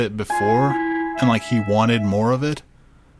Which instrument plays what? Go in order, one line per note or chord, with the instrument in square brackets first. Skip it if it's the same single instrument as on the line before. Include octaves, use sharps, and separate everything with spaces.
[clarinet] F4 [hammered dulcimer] G#5
[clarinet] E4
E5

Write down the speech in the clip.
it before, and like he wanted more of it,